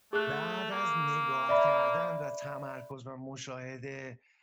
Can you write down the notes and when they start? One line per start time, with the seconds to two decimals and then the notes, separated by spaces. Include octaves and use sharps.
0.13 A3 G#4 F#6
0.71 A#3
1.49 D5 E5 B5